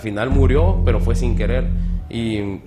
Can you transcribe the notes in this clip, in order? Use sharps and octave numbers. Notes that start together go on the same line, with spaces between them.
E1 F2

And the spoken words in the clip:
final murió, pero fue sin querer y,